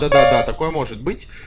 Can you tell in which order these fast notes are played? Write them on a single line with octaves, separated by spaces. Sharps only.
C#5 F5 D5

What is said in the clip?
да, да, да, такое может быть.